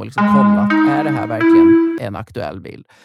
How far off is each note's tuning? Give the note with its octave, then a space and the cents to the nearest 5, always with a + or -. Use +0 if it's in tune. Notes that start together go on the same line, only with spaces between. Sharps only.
G#3 -15
D#4 +20
E4 +5